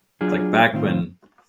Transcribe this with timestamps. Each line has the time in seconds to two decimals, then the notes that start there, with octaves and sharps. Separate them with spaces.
0.21 F#3 D4 F4 G#4
0.73 A2 D#3 C4 F4